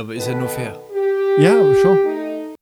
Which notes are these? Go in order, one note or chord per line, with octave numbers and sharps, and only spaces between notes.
B2 D#3 A4 B4
G4
A3 D#4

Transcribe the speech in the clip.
aber ist ja nur fair. Ja, aber schon.